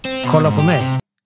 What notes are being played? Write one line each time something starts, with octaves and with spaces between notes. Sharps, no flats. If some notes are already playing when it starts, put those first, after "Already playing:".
C4
B2
G#2
G4
C3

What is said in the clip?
Kolla på mig.